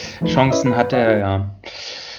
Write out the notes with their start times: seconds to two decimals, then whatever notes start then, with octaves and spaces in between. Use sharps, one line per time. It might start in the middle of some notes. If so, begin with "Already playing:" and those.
0.21 E3 F3 A3 D#4 B4
0.36 A#5
0.50 C#4 E4 B4 C#5 D#5 E5
0.66 B4
0.92 C#5 D#5 F5 F#5
1.05 E4 F#4 A4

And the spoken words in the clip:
Chancen hatte er ja.